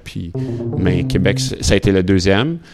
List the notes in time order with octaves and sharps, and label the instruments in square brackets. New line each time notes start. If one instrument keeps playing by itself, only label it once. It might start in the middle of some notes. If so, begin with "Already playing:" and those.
[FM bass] C3
A#2
A#2
D3
C3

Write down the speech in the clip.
Puis, mais Québec, ça a été le deuxième.